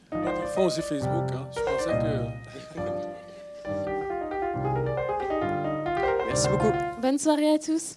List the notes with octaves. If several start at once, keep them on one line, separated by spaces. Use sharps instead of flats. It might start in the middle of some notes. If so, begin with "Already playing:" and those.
G#2 F3 D#4
D5
C5
D5
D#5
D5
F2 C3 G3
A#4
C5
D5
C2 A#2 G3 D#5
G2 F3 D5
G2 D#3 G3 D5
G4
G4
F4
D#4
G4
F4
C2 C3 D#3 G3 F4
G#4
A#4
D5
C5
G#4
G4
D#4
G2 D3 G3 F4
D#4
F4
G4
C5
A#4
C5
D2 C3 D#3 G3 D5
C5
F4
F4